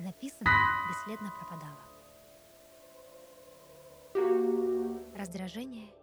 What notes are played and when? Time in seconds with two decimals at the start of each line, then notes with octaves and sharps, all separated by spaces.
0.46 B5 C6 D#6 F#6 A#6 B6
4.15 A#3 F#4 G4